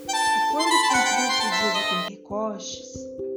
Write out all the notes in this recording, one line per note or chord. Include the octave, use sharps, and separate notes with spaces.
G5
A5
C6
A5
B5
A5
G5
F#5
G5
G5
C6
A5
E5
D#5